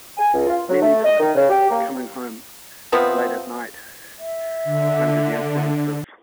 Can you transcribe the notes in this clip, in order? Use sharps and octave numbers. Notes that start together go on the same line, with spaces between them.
G#5
C#2
F4
F#3
A3
D#5
D#3
C#3
G4
A#3
C3 F3 B3 C4
E5
D3